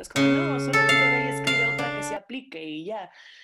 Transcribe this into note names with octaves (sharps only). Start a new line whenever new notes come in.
C#3
A4
F5
F5
D4